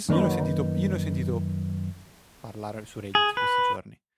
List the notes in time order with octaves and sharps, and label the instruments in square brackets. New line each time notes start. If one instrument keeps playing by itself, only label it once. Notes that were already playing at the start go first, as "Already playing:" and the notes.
[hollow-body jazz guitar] F#2 D#3 A#3 D#4 B4
[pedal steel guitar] G#4
B4